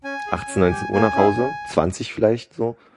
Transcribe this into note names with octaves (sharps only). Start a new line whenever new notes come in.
C#4 G#5
G#4
C#4
G4
A#3 G#5
C#4 E4 G#4
C#4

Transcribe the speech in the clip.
18, 19 Uhr nach Hause, 20 vielleicht so.